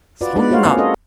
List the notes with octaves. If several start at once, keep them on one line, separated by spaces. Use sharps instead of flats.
F4 F#4 B4 D5
G#3 D4 D#4 B4 D5
F4 F#4 C5 C#5 F5
A#3 C4 G#4
C#4 A4 C#5 D#5